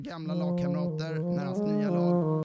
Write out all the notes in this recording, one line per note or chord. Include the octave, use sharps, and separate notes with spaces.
F3
D#3
D#3
F3
F#3
G#3
F3
D#3